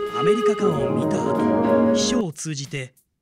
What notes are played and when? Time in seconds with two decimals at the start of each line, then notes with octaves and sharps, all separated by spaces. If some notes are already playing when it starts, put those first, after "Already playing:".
Already playing: G#3 G#4
0.60 G#3
0.65 F#3 A#3
0.77 G#3 C#4
0.90 D#3 G#3
1.01 A#3 D#4
1.14 F#3 A#3 G#4
1.26 G#3 C#4
1.38 A#3 D#4 A#4
1.50 C#4
1.57 A#3
1.63 G#3 C#4 C#5
1.87 C#5